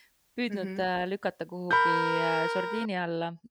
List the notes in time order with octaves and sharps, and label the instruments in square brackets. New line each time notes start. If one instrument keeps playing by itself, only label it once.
[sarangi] A#4 [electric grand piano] B5 G6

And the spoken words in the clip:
püüdnud mm. -hmm. lükata kuhugi äh, sordiini alla,